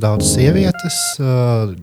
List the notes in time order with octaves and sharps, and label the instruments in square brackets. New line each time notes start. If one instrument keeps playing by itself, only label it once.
[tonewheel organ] E2 G2 D3 D#3 G#3 C4
F5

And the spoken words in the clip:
daudz sievietes, uh,